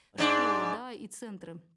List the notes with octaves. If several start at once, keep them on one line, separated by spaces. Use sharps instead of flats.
G#2 D4